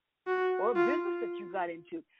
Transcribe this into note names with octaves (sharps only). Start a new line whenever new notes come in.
F#4
F4